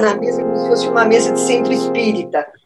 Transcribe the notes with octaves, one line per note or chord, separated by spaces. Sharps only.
C3 F3 A#3 C4 F4 G#4